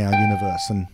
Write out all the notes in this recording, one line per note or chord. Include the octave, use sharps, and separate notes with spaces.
G5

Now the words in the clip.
our universe and